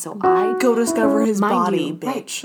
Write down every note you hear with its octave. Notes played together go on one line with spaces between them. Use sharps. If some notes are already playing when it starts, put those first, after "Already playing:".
F#4
E4
C#4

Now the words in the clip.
So I Go discover his body, you, bitch.